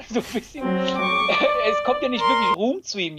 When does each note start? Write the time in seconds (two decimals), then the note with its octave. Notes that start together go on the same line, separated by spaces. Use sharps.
0.60 F#3 C4
0.97 C#6 D6
1.37 D5
2.18 A#4 C6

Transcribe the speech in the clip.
So ein bisschen, äh, es kommt ja nicht wirklich Ruhm zu ihm.